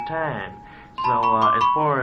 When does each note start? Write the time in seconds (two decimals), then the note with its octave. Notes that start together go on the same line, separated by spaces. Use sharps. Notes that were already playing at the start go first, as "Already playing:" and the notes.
Already playing: G#5 A#5
0.98 C6
1.04 A5 B5
1.23 B5 C#6
1.42 C6 D6
1.61 B5 C#6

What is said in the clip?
time. So uh, as far